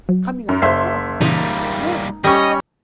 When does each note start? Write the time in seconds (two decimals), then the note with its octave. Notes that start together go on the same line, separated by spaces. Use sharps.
0.09 F#3
0.49 F#2
0.62 F#1 C5 E5 F5 C6
1.21 A#2 C#3 E3 G3 A#3 D#4
2.24 G3 C#4 G4 D#5 C#6